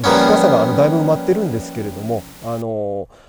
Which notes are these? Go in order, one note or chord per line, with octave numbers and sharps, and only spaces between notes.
F3 G3 A#3 B3 C#4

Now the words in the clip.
うん深さがあのだいぶ埋まってるんですけれども、あの